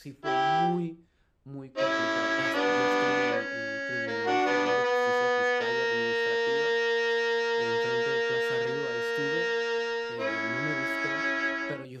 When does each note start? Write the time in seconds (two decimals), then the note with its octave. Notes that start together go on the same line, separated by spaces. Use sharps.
0.25 E4 G4
1.78 C#4 E4
2.54 B3 D4
3.31 C#4
4.07 A#3
4.26 D4 F#4
4.45 B3 D4
4.65 B3
4.84 B3
5.60 A#3
8.66 A#3
10.19 C#4 E4